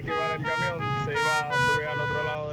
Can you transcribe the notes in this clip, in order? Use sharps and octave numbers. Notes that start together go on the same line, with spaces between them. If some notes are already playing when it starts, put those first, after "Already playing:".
G#4
A#4
G#4
A#4
B4
B4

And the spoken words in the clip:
esquivar el camión se iba a subir al otro lado